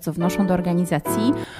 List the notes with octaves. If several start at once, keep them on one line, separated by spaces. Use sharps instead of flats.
F#3 D4 A4 D5
A2 F#3 B3 E4 B4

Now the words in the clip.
co wnoszą do organizacji,